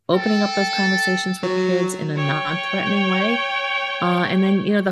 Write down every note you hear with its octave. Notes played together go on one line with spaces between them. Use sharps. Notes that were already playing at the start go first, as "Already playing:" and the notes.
A4 G5
F#3 F#4
C#5 G5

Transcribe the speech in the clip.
opening up those conversations with kids in a non-threatening way uh, and then you know the